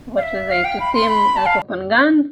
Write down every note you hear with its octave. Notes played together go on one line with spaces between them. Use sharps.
F5
E5
F5
G5
B5
C6
B5
A5
F5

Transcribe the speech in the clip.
קוראת לזה איתותים על קופנגן,